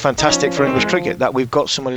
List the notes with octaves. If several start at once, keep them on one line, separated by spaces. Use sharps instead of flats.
D#4
F3 C#4
C#4
D#3 C#4
C4
G#3
F3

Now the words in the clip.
fantastic for English cricket that we've got somebody